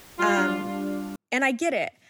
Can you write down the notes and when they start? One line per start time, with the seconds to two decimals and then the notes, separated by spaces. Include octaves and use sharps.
0.19 G3 F4
0.37 D4